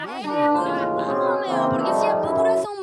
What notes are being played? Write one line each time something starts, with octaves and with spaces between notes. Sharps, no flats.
D4
A1 D#2 G#2 C#3 G#3 F4
B2 C4 C#4 G#4 C5
C#3 E3 A#3 C4
D#3 F3 G3 A3 D#4
F#2 E4